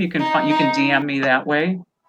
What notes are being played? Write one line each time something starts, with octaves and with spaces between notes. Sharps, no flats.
D#4
D#4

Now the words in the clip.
You can find you can DM me that way.